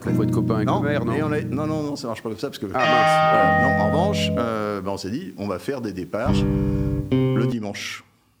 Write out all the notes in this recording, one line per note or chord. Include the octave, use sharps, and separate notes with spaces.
F#2 B2 F3 G3 A#3 D#4
D#5 G5
F#2 E3 G#3
G1 C2 G2
C3